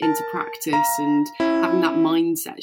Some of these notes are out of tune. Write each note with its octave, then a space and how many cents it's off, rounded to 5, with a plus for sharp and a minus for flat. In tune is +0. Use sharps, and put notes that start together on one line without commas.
A#4 +0 A5 +0
F5 -20 A#5 +15
C#4 -35 E4 +0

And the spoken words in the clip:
into practice and having that mindset